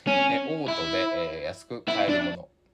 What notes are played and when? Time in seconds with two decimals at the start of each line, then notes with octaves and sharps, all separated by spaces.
0.07 C#4
0.68 E4
1.88 E4
2.09 D4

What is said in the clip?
えー、オートで、えー、安く買えるもの